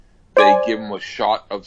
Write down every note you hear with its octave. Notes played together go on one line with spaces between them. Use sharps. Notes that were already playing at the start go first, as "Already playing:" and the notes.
C5 D5 G#5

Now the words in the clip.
they give him a shot of